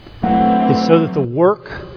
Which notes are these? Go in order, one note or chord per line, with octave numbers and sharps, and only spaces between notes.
D3 E3 F#3 A3 C4 F#5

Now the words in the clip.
it's so that the work